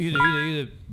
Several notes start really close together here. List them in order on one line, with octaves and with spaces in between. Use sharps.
F6 B5 G#6